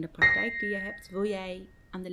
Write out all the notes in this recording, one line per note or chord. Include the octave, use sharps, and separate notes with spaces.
A#6 C7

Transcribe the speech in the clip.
de praktijk die je hebt, wil jij aan de